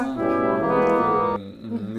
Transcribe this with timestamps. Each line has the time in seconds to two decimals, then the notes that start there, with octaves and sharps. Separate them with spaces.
0.16 B2 G3 C#4 E4 G4
0.61 E3 G#3 A#3 B3
1.05 A#2